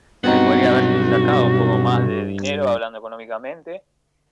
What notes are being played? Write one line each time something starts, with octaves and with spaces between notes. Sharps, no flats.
B1 G2 B3 C4 D#4 F#4 F#5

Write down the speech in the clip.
se les podría haber sacado un poco más de dinero hablando económicamente.